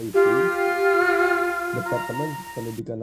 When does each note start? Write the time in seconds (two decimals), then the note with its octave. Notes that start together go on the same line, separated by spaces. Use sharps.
0.14 F4 G4
1.86 A#5